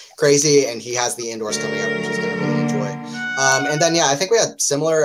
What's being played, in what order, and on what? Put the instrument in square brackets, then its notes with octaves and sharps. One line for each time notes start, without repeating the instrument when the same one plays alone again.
[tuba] D2 [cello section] F#3 A#4
[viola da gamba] D3 A#3
[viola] F#5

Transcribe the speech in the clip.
crazy. And he has the indoors coming up, which he's going to really enjoy. Um, and then, yeah, I think we had similar.